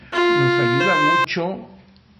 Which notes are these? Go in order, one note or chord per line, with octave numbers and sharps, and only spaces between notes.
F4
C5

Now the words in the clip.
nos ayuda mucho